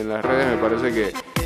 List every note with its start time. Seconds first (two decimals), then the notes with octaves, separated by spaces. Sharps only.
0.23 E2 D#4 F#4
0.53 E3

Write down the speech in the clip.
en las redes, me parece que